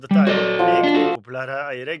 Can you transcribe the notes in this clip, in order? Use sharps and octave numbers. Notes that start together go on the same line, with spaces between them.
G3
F#4 A4 D5 D#5
F3 F#5
D4
F#4 A4